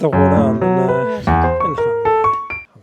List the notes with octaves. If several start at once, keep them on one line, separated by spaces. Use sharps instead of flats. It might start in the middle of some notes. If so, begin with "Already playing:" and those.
F#2
A2
F#3
B4
E2
C5
C#6
A#4
A4
C#6
D7